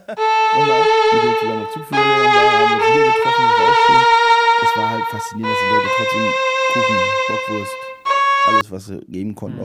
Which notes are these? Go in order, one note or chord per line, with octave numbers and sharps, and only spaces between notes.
A4
G#4
A4
A#4
B4
C5
C#5